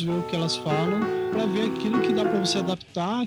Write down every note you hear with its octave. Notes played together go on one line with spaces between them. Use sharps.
B2 A4
B2
A2 E3 G#4
G#4
A2 E3 F#4
C3 E3
C3 E3
A2 E3 F#4
A2 E3 F4
C3 D#3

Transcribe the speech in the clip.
ver o que elas falam para ver aquilo que dá para você adaptar,